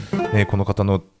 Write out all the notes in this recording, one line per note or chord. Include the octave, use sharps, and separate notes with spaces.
G3
F4
A4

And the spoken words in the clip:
ね、この方の